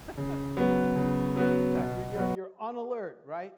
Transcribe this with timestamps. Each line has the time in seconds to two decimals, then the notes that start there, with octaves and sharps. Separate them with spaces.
0.17 C#3
0.57 F#3 B3 F#4
0.96 C#3
1.36 F#3 B3 F#4
1.75 B2
2.15 F#3 B3 F#4